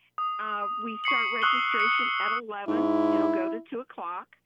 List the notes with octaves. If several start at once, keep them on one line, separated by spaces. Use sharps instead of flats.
D#6
C#6 C7 C#7 F#7
C#6 D#6 E6 F#6 F#7 G7
C#7
G#2 E4